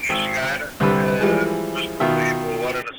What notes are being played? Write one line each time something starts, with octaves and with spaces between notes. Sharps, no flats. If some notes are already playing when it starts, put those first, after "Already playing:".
G#1 E6
C2 D3 G3 B4 E6
E3 F3 G3 G#3
B2 D#3 F4 E5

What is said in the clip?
em chegar, uh, mas pronto, veio boa hora na